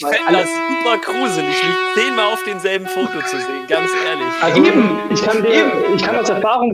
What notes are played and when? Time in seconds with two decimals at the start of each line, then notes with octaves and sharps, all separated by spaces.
0.19 E4
1.08 F#4
2.85 F#4
3.75 F#4
4.19 E4
4.64 G#3
5.09 G#3
5.53 F#4
5.82 E4
6.12 F#4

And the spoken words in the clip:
fände das super gruselig, mich zehnmal auf denselben Foto zu sehen, ganz ehrlich. Also, Eben. ich kann dir, ich kann aus Erfahrung